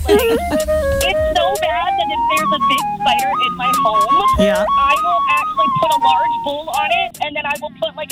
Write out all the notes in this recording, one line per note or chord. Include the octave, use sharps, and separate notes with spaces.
G#4
C5
A#4
F5
D#5
D#5
C#5
D#5
D#5
C#5
D#5
F5
G#5
G5
G#5
A#5
C#6
D#6
C#6
C#6
G#5
G#5
G5
D#6
D#6
C#6
C#6
C#6
C6
D#5
C#6
D#6
C#6
C6
D#6
C#6
C6
A#5
A#5
G#5
F5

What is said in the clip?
Like, it's so bad that if there's a big spider in my home, Yeah. I will actually put a large bowl on it, and then I will put like